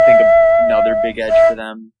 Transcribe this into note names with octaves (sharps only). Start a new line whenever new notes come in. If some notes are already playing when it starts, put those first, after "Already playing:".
Already playing: E5
E5